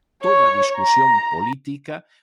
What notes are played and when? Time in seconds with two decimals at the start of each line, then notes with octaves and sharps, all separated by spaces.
0.23 C#5
0.77 A#5